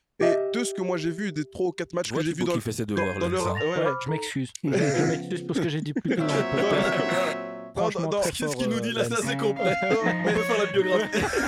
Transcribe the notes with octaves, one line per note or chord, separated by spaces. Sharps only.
G4 D#5 E5
G6 G#6 C7 D#7
A4 A5 A#5 C6
A6 A#6 F7
C5 B5 D6 F6
D#4 A4 A#5
C#3 F3 B3
A#2 F#3 C4 C#5 E5
C#3
F5
F3 D#4
C#5
D#4